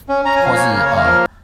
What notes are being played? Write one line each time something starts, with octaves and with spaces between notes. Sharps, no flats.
C#4
C#4 A#5
G#5
F3 F5
A#3 C#5
C#3 A#4
A#3 C#5
A#4
F3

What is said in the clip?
或是呃